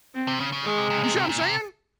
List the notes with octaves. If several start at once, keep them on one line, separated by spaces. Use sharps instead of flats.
C4
C3
C#3
C#3
D#3 G#3
C3
C3
C#3
C3
C3
A#2
C3